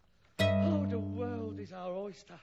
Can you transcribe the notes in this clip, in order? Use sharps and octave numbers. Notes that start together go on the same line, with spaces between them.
G2 D#5 E5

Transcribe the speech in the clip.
Oh, the world is our oyster.